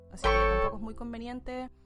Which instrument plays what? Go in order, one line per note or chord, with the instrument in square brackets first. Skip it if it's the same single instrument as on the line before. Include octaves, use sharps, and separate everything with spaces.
[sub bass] G#1 [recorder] A4 [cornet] C#5 [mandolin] G5 B5 C#6